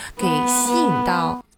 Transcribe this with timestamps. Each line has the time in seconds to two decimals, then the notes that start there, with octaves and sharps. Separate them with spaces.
0.20 B3
0.68 B3